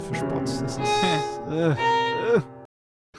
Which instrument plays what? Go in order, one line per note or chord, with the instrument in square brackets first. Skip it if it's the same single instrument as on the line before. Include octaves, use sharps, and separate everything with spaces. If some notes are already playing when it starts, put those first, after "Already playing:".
Already playing: [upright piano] E3 G3
E3
C#3
C3
A#2
A#2
C3
[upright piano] A#2 [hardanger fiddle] G#4
[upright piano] C3 [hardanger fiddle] A#4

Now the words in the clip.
für Sport. Das ist. äh.